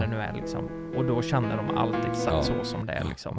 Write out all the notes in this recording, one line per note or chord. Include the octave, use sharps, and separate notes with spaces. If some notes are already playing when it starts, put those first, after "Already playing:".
Already playing: G#3
G#3
E3
E3
E3
E3
G#3
E3
A#2
B3
B3